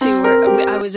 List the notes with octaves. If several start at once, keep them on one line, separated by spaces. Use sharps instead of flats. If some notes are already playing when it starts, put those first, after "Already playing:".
C4
A#4
G4